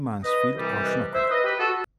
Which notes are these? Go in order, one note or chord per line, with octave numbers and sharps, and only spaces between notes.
B4 D#5
C2 C3 E3 G3
B4 D#5
C5 E5
B4 D#5
G4 B4
F#4 A4